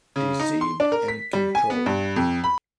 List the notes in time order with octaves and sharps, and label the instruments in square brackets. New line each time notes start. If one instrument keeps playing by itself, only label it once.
[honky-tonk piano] C#3
D#4
C6
D4
A#4
B6
G3
G#5
B3
G2
F2
B5